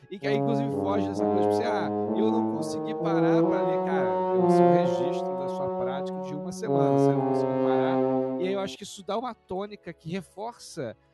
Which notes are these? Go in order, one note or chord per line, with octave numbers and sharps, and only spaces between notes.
C#3
G2
G#2
G#2
A2
D#3
E3
F#3
F#3
F3
F#3
C#3
C3